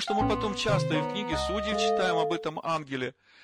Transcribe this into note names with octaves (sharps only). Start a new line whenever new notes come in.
F5 G5 F6
A#1 A2 B3 C#4 C6
C3 D#3 C5
D#3 B3 C5 C#5 A#5
C#2 D#5 F#5 A5
G#3 A4 F5